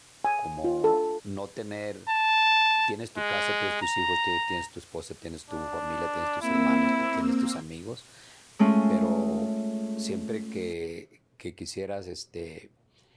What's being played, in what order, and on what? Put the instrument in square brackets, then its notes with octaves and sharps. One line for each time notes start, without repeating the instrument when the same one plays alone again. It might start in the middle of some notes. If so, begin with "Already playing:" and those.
[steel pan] G#5
F4
A4
[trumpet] A5
G#3
A#5
D4
[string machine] A#3 C4 E6 [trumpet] E4
[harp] G#3 A3 C#4 F4